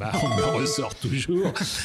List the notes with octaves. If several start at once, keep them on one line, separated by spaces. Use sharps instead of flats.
F5
E5
C#6
E5
A4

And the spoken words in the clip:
Hein. On me le ressort toujours.